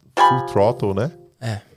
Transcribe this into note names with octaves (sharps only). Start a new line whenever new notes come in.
F3 G4 G#5 B5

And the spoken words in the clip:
full throttle, né? É.